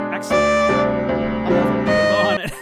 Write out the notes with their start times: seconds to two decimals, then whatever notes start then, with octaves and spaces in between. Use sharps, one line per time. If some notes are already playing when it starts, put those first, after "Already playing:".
Already playing: B2 G#3 D4 G#4
0.30 D2 D5
0.69 C3 G3 D4
1.09 D2
1.48 C3 G3 D4
1.87 G#2 D#5